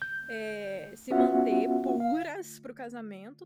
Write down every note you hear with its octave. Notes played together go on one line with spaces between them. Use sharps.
G6
B3 C#4 F4 F#4 E5 F#5
F5